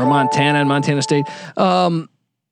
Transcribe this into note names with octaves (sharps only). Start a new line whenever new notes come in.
A4 D5 F#5 D#6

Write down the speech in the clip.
or Montana and Montana State, um,